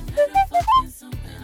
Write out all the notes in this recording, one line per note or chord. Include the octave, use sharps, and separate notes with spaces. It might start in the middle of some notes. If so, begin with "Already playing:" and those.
D5
G5
F5
A5
C6